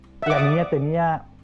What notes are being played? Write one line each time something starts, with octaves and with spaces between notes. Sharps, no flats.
D5 E5 F#5 D6 D#6